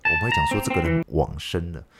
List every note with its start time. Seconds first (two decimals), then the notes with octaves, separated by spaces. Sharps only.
0.05 A5
0.32 A#5
0.51 C4
0.70 C4
0.84 E3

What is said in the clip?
我们会讲说这个人往生了，